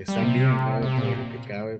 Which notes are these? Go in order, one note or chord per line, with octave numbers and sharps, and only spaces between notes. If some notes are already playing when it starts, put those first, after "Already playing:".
G3
C3
C3
A#2